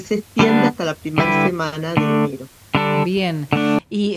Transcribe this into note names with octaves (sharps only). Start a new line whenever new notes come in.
D3 G3 B3 D4
D3 G3 E4 G4 B4
D3 A3 D4
D3 G3 D4 A4
D3 A3 D4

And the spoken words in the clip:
se extiende hasta la primera semana de enero. Bien. ¿Y